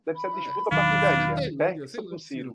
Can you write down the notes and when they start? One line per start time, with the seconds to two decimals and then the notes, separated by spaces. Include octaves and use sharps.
0.16 B5
0.71 E1 D#3 F#3 D4 F5